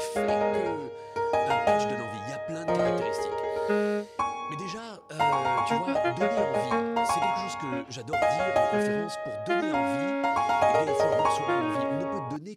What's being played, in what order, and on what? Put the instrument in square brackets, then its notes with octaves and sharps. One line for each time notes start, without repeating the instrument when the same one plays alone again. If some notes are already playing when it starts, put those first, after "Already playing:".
Already playing: [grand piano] A#4 D#5
[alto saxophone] G#3 [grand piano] C#5 F5
[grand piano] D#5 G#5
A#4 D#5
G#4 C#5
A#4
A#4
D#5 G#5
F5 A#5
[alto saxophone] G#3 [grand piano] D#5 G#5
[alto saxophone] F3 [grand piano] A#4 D#5
[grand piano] D#5
G#4 C#5
A#4
G#4
A#4
G#4
A#4
[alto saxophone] G#3
[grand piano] G#5 C#6
F5 A#5
G#5 C#6
F5 A#5
G#5 C#6
[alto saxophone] A#3 [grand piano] F5 A#5
[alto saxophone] C#4
[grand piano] D#5 G#5
[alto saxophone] F4
[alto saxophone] G#3 [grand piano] C#5 F5
[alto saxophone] G#3 [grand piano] A#4 D#5
[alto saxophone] G#3 [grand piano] D#5 G#5
[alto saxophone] A#3 [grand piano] G#5 C#6
[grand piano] F5 A#5
G#5 C#6
F5 A#5
[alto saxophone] C#4
[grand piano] F5
D#5 G#5
C#5 F5
D#5 G#5
[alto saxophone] G#3
F4
D#4
[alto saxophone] C#4 [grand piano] F5 A#5
[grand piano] F5 A#5
G#5 C#6
F5 A#5
D#5 G#5
A#4 D#5
G#4 C#5
A#4 D#5
A#4 D#5
A#5
G#5 C#6
[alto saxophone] F4
D#4
C#4